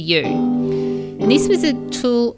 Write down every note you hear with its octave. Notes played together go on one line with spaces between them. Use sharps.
D#3 G#3 B3 D4 G4
D#3 G#3 B3 D4 G4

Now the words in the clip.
you. And this was a tool